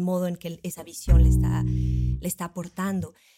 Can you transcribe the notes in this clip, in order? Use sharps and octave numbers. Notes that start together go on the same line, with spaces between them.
E1 B1